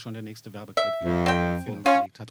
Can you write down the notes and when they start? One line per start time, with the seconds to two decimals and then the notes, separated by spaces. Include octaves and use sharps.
0.77 E5
1.04 F2
1.26 C4 G5
1.86 C#4 F4